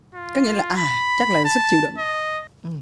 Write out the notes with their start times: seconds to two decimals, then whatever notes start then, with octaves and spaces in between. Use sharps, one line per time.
0.15 F4
0.77 B5
1.45 A5
1.98 D#5